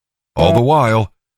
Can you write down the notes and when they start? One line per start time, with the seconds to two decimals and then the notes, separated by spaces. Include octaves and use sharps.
0.39 E3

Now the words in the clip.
All the while,